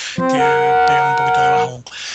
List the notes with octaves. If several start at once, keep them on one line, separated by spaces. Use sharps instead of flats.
F3 C4 C5
A#4 F#5